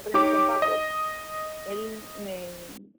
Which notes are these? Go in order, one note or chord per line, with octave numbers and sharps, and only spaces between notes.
D#4 G4 C#5 D6
D#5